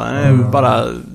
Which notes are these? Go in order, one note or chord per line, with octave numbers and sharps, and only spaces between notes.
G#2 B2